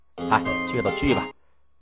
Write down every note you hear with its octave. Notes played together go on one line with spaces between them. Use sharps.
F2 G#4
D#4 C5 C#5 C6
C6
G3 G#3 A4 F5
D#2 C#3 C4 G#4 A#5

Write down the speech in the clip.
嗨，去了去吧。